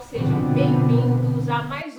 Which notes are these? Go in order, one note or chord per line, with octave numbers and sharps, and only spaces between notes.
B2 D3 F3 B3 C4